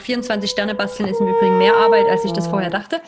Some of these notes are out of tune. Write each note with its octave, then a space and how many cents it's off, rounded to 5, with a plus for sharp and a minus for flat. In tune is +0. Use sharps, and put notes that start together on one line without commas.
B4 +25
A#4 -20
E3 +40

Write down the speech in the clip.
24 Sterne basteln ist im Übrigen mehr Arbeit, als ich das vorher dachte